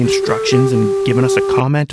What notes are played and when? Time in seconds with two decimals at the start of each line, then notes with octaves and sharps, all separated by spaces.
0.04 G4
0.22 G4
0.27 A4
0.50 G4
0.73 G4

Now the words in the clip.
instructions and giving us a comment